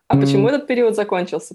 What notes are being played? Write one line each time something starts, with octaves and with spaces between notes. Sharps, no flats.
C#3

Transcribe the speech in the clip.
А почему этот период закончился?